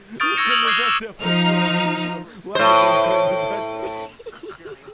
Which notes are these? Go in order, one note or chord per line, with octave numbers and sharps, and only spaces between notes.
C#6 D#6 F6 G6 A6 D7
C#6 E6 G#6 A#6 C#7 E7
E6 F6 G#6 A6 F7 F#7
C#6 D6 F#6 G#6 C7 G7
E6 E7
F3 D#4 F6
A2 C5